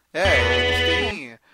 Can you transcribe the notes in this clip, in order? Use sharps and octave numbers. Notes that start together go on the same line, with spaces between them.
E2 B3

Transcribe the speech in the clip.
É, eles têm.